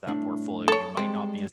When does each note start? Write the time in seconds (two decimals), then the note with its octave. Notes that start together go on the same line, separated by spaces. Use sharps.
0.07 C2 A2 D4
0.68 A4 C#5
0.97 G3 G#3 C4